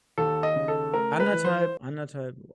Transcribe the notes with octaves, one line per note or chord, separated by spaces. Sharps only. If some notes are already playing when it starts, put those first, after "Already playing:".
D#2 A4
D#5
C#3
A4
A3 A#4
B4
E3
C5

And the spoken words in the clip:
anderthalb, anderthalb.